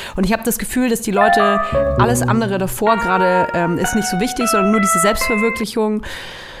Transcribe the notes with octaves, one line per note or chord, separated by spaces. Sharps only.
F5 G5 A6
E5 D6 D#6
C#2 C#5
B2
A#4
F#5
E5
E5
C5